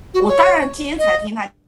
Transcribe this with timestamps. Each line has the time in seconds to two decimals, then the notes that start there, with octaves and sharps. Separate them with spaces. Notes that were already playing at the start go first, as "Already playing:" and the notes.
0.14 F#4
0.29 C#5
0.99 D#5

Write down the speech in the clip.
我当然今天才听他。